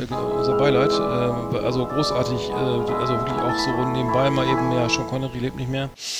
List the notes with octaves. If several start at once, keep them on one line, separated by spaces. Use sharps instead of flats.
G#2 E3 G#3 C4 G#4
E5
G#2 E3 G#3 C4 F5
E5
G#2 E3 G#3 C4 D5
G#2 E3 G#3 C4
B2 G#3 B3
E5
D5
B2 G#3 B3
B2 G#3 B3
F5
B2 G#3 B3 E5
E5
E3 A3 E4 F5
G#5
A5
B5
E3 A3 E4
E3 A3 E4
E3 A3 E4 B5
G#5